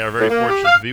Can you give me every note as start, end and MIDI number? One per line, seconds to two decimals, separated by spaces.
0.19 0.26 45
0.30 0.47 58
0.49 0.64 67
0.65 0.75 77